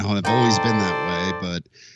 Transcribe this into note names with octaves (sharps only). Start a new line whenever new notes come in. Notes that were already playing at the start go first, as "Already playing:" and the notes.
D#4 A4 C5 D5 G5